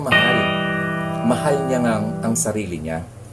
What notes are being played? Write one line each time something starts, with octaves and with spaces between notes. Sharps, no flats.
E3 G3 D#5